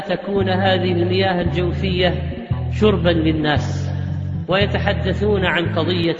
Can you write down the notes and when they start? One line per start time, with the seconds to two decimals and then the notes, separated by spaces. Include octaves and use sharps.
0.36 A#3
0.41 G#2 G#3
0.67 B3
1.41 A#3
1.45 E2 B3
1.49 C#3
1.72 G#3
1.90 E3
1.98 F#3
2.11 G#3
2.32 B3
2.37 A#3
2.51 E2 B2
2.91 D#3
3.03 E3
3.16 E3
3.29 B3
3.42 B3
3.56 F#2 C#3 A#3
4.08 D#3
4.35 E3
4.51 D#3
4.60 E2 B2 E3
4.72 D#3
4.80 E3
4.87 F#3
5.04 F#3
5.13 G#3
5.27 F#3
5.39 E3
5.52 F#3
5.65 G#2 E3
5.81 C#4